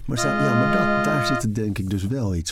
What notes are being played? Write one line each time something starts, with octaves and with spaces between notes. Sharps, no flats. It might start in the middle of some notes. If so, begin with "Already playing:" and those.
G#3 F4 D#5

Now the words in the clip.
Maar, zou, ja, maar dat, daar zit het denk ik dus wel iets.